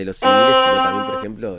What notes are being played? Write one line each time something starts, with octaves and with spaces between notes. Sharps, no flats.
C4